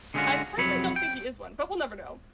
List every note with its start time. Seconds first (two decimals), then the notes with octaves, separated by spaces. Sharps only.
0.14 D3 G#3 B3 C#4 F4 F#4
0.58 F2 C3 F#3 C#5 B5
0.96 G5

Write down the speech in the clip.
I personally don't think he is one, but we'll never know.